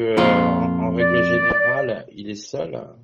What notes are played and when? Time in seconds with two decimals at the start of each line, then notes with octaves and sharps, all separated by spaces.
0.17 F2 A#2 F4
0.97 D5